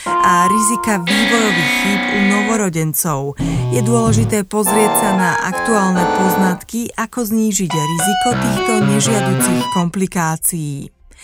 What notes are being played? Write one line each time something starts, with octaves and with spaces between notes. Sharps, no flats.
F4 A#4
B3 C#4
F1 E3 C#4
B2
E1 A2 D3 A3
E2 C3 A#3 C4 A5
A#4 G#5
F2 C4 G#5
G#2 A3 B3 D4 G5 F#6
B5
F#5
C2
F#4
C#3
C3
B2
B5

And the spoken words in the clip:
a rizika vývojových chýb u novorodencov. Je dôležité pozrieť sa na aktuálne poznatky, ako znížiť riziko týchto nežiaducich komplikácií.